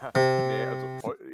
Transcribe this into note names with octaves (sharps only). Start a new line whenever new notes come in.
C3